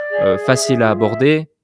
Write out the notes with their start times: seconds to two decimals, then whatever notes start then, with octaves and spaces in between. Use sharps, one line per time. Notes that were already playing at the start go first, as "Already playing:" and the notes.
Already playing: D5
0.10 G#4
0.27 G#4
0.45 E5
0.63 G#4
0.80 F4
0.98 E5